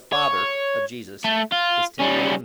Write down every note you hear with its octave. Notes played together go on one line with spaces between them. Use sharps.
C#5
A3
F4
G3 C#4